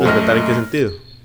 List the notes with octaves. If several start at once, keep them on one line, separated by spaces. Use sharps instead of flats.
F#2 A3 D#5 F6 A#6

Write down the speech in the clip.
¿Respetar en qué sentido?